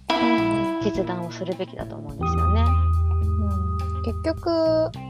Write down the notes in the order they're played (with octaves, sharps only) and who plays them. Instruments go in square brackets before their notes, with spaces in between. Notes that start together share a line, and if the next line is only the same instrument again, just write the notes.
[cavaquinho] E4
[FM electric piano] E2 G4 D#6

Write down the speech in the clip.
うんうん決断をするべきだと思うんですよね。うん結局